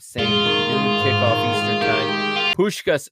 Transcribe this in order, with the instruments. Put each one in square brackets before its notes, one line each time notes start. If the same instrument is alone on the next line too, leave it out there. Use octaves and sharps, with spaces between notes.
[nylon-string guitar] G#3 [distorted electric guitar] F4
[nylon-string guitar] D#3
G#3
G#2
D#3
G#3
[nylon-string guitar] D#3 [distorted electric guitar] G4
[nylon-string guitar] G#3
[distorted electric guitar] F4